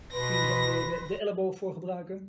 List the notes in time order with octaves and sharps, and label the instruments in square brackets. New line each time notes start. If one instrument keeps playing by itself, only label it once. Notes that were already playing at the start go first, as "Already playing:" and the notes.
[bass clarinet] B2 [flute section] B4 C6 [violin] A#6